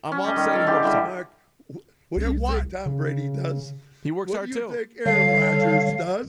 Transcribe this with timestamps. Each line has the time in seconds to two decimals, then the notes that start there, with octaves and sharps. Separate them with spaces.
0.12 C#4
0.25 G3 D#5
0.36 D#3
0.53 A4 F5
0.66 D3 E3 G4 G#4
0.83 D3 E3 G3
2.16 C2
2.86 C#3
5.06 D3 G3 A4 C#5 F5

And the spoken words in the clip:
I'm all saying he works hard. Mark, What do Yeah, you why? think Tom Brady does? He works what hard too. What do you too. think Aaron Rodgers does?